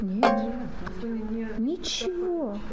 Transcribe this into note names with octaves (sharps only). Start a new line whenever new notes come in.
A#3 C4 C#5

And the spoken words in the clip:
Нет. Нет. Ничего.